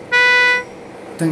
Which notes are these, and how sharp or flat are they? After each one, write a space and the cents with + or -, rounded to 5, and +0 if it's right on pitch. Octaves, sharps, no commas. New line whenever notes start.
B4 +0